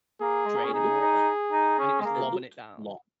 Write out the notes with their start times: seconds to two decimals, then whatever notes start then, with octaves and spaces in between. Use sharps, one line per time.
0.21 A#3 G#4
0.45 G#3
0.55 A#3
0.64 C#4
0.73 D#4 G#4
1.00 D#4
1.52 D#4
1.79 C#4
2.01 G#3
2.05 A#3